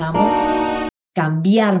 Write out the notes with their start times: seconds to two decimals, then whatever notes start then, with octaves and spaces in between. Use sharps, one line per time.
0.14 A#3 D4 D#4 F#4